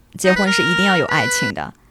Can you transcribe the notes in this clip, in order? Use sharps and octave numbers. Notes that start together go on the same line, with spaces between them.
D#4
B4
A#4
B4